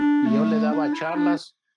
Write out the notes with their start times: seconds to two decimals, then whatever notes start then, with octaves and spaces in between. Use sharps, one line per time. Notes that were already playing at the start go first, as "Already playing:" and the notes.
Already playing: D4
0.26 A3
0.70 D4
0.93 E4
1.15 D4